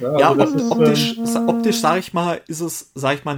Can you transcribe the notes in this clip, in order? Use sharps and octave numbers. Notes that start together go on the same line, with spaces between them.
G#4
C#4
D#4
C#4
A#3
A#3
A#3
A#3